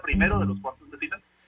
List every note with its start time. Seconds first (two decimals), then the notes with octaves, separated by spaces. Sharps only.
0.13 G3
0.22 D#3
0.32 G2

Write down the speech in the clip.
primero de los cuartos de final.